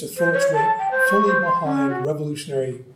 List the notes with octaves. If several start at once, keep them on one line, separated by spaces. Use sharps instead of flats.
C5
C#5
A5
G5
C5
C#6
C5
C6
C#4
F#4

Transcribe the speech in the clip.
to throw its weight fully behind revolutionary,